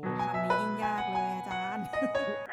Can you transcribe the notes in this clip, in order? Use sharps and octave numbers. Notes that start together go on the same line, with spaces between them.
B2 F#3
G#5
E5
B4
G#5
F#5
G#5
F#5
D#5
C#5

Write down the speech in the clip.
คำนี้ยิ่งยากเลยอาจารย์